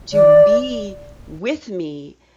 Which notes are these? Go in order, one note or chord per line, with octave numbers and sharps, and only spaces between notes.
D5